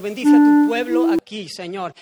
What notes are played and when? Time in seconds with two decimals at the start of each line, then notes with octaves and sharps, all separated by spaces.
0.24 D4
0.87 E4